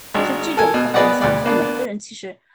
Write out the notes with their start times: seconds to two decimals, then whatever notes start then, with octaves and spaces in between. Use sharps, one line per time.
0.14 G#1 G#3 D4
0.57 A4 A#4 G#5
0.74 B2
0.94 B3 G#4 B4 D5 D#5 F#5
1.22 D2 D5
1.46 A#3 B3 D4